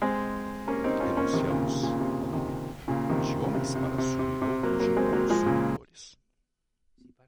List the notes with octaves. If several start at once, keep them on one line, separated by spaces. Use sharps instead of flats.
G#3 C4
A#3 C#4
C4 D#4
C#4 F4
A#3 C#4
C3 D#3
A#2 C#3
C3
A#2 C#3
C3
C3 D#3
A#2 C#3
C3 D#3
C#3
C3
C3
C3
C3
C3
F#3 A#3
F#3 A#3
G#3 C4
F#3 A#3
F3 G#3
A#2 C#3